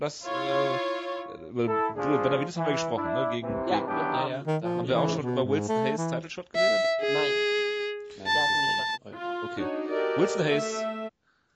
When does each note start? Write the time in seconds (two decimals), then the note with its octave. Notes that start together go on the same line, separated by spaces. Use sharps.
0.22 E4 F4 C#5
1.67 E4 A4
1.96 C3 F3 A3 D4 G#4
2.58 E3
2.97 D4 E4
3.42 C3 E3
3.88 C#3 E3 F#3 B3 D4 G4
4.47 D#3
4.62 F3
4.92 E3
5.21 B2
5.44 G#2
5.68 A3
5.98 E3
6.56 E5
7.01 G#4
8.27 A5
9.15 F4
9.56 D4 D#4 F#4 C#5
9.89 F#4 G4 A4 A#4 D5 D#5
10.47 A3 E5